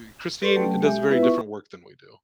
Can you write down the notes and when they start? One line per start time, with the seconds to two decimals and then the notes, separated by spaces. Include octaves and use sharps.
0.42 G4 A4 B4 D5 C6 C#6
0.56 F#3 A3 C#4 G5
0.81 G#3 G4 E5 G#5
1.08 B3 E4 F4 B4 E5
1.23 C#6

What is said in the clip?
Christine does very different work than we do.